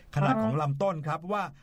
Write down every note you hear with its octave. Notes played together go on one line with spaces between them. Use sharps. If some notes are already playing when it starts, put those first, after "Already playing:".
G3
C4
A3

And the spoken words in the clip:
ขนาดของลำต้นครับว่า